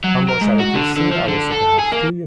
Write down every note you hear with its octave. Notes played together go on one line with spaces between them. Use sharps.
F#3
A#4
G#2
F#4
D3
D3
F3
D3
A4
G#4
A#3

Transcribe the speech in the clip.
اما شبکه سه اواسط هفته